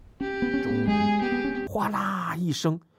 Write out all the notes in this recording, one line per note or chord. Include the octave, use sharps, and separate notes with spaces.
C#4 G4
B3
C#4
B3
G#3 G#4
B3 G4
B3
C#4